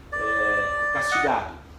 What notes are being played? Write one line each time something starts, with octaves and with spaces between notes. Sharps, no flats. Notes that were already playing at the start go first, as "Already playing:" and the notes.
D5
D#5 F#5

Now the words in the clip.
é, castigado.